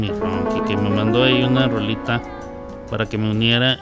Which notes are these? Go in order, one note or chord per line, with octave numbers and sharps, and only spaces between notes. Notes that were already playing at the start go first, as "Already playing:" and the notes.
G#3
A3
B3
A3
A3
B3
C#4
F4
D4
C#4
B3
C#4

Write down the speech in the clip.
mi Ronky, que me mandó ahí una rolita para que me uniera.